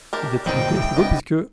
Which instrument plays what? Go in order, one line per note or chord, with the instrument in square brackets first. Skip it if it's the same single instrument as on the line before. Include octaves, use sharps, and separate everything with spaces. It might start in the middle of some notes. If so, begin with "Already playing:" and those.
[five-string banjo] D4 G4 A#4
[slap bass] G1 A#2 D#3 [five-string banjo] G3 C4 D#4 [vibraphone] C5 [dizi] G5
[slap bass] C2 [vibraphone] E5
[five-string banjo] G3 B3 D#5 [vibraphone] D4 B5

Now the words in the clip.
médiatique du college football puisque